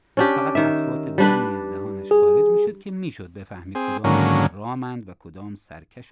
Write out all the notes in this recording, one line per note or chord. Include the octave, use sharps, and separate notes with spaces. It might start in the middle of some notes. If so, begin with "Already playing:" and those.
C#4 D4 G4
D#3 E5
G3 D4 B4
G#4
C4 G#4
G#2 D3 D#3 F#3 A#3 C#4